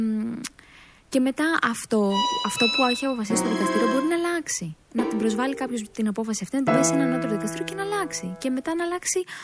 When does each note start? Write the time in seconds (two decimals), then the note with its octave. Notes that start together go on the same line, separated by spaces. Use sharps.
2.12 B5
2.57 E6
3.30 F#3 C4 D#4 E4 C6 G#6
3.60 C5
4.98 E4 G4 A4 A#4 G5 B5
6.67 E3 E5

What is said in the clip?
Και μετά αυτό, αυτό που έχει αποφασίσει το δικαστήριο μπορεί να αλλάξει. Να την προσβάλλει κάποιος την απόφαση αυτή, να την πάει σε ένα ανώτερο δικαστήριο και να αλλάξει. Και μετά να αλλάξει